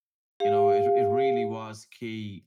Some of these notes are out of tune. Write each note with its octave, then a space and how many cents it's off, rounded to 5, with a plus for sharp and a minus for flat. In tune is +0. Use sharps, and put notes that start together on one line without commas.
G4 +40 F5 +0